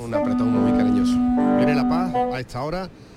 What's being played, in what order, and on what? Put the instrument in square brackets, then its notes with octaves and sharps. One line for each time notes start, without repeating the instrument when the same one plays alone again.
[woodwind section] D4
B3
G2 D3 G3
G2 D3 G3
B3